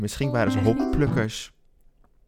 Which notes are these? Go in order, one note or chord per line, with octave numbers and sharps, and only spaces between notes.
D4
C4
E4 F#4 G4
C2 F#2 A#2 C#3 E3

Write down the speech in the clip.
Misschien waren ze Echt niet? hopplukkers.